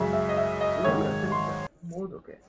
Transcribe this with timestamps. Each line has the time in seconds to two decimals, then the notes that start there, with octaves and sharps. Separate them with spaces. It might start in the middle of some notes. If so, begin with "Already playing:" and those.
Already playing: F#2 C#3 G#3 E5
0.13 E5
0.29 D#5
0.37 E5
0.61 D#5
0.84 G#2 D#3 G#3 C#5
1.32 C6